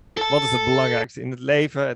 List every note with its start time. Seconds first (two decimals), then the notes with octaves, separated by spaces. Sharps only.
0.17 A4 A5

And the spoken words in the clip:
wat is het belangrijkste in het leven.